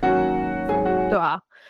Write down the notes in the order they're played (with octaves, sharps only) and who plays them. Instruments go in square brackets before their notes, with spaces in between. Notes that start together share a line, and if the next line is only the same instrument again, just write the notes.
[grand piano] G#2 D#3 F#3 A#3 C#4 F#4 F#5
G#2 F#3 C4 G#4 G#5
F#4 F#5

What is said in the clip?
对啊。